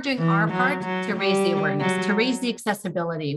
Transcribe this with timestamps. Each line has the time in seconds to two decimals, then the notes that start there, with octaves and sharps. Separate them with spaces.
0.18 E3
0.51 F#3
0.84 F#3
1.16 G3
1.80 F#3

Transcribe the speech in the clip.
doing our part to raise the awareness to raise the accessibility.